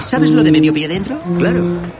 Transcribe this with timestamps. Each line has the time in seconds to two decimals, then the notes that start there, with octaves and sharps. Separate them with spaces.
0.16 D#3
1.25 F3